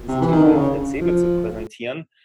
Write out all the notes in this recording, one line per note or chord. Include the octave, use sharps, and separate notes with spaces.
C3
E3
D#3
D3
C#3
F3